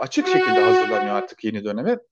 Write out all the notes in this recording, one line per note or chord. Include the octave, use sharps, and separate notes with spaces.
F#4